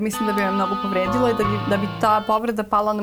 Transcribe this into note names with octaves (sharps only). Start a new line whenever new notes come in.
B3 A5 D#6
A1 A3 F4 C#5 A5
A2 E3 D#4 F4 A#4 C#6
A4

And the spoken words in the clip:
mislim da bi me mnogo povredilo i da bi, da bi ta povreda pala na